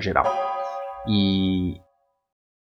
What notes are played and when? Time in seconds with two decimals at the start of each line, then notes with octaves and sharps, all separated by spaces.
0.24 C#5 F5 G5 B5 D#6